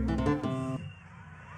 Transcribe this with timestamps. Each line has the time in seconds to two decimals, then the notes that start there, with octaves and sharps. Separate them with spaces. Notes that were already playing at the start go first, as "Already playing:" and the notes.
Already playing: C2 B2 A3 C4
0.08 E3
0.18 C3
0.26 D3
0.43 C3